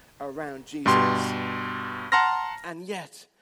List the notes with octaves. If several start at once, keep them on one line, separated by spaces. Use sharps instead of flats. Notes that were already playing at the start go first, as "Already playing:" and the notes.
G2 B2 G4 C6
F#5 A5 A#5 C6 F6 A#6